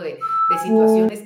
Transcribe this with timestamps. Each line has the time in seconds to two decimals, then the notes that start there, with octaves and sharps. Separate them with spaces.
0.22 E6
0.51 G#5
0.67 A3 G#5